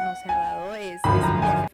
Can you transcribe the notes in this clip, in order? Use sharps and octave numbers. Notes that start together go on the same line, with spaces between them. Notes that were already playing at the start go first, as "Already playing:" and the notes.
Already playing: F#5
G#5
G#1 F#2 D3 F3 B5
A#5
G#5